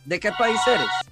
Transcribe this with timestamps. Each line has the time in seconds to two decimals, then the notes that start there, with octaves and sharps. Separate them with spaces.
0.19 F#5 A#5 B5 C#6 F6 A#6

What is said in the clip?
¿De qué país eres?